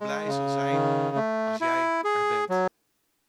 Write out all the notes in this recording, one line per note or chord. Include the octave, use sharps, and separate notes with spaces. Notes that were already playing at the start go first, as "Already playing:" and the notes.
Already playing: G#3
C#3
D#3
A3
E4
G#4
F#3